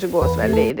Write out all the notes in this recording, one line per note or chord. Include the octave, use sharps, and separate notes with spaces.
E2 B4
A3
A4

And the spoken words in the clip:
ikke gå så veldig i